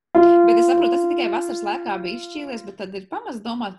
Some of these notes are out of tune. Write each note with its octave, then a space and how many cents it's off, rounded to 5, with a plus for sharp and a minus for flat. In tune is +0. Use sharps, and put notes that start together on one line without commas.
F4 -20